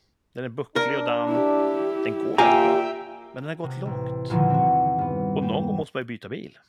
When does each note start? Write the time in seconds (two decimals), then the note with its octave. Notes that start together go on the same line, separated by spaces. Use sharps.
0.76 D4 A#4
1.28 E4 G4
2.38 A#2 F4 G4 E5 F5 G5 G#5 A#5
3.63 C3
3.85 A1
4.30 E2 A#2 D3 D#3 F3
4.50 C4 F#4
4.98 G2 B3
5.42 G5